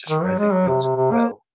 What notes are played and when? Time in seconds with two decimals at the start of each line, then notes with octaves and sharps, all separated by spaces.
0.09 D#3
0.23 F#3
0.39 G#3
0.53 F#3
0.68 C3
0.83 C3
0.96 C3
1.12 A#3